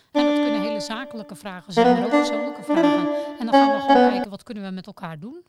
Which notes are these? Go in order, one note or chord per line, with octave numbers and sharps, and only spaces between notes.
D4
A#3
B3
D4
D4
E4
D4
C#4
C#4
B3